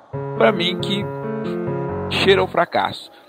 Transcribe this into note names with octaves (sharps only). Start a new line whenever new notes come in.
C#3
A3
F3
C#3
C#3
A3
F3
C#3
F#1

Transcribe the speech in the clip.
para mim que cheira o fracasso.